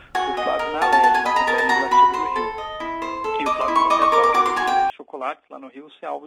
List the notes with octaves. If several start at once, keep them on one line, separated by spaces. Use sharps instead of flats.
F#4 G#5
D#5
A#4
F#4 A5
A5
F#4 A5
G#5
D#5 B5
A#5
A#4 A5
A5
F#4 A#5
F#4 B5
C5 C6
A4
D#5
E4
C5
A4
D#5 D6
C6
E4
C#6
D#5 D6
C#6
A#4 D6
D6
F#4 D6
C6
F#4 G#5
G5